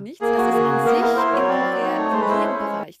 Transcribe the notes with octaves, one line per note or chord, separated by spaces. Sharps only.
A#3 G#4
F#4
A#3 G#4
A#3
B3 A#4
E4 A#4
E4 C5
F#3 C#5
C4 D5
F#3
D#4 C#5
A3
G#3 C5
B4
E4 C5
C#4
G#3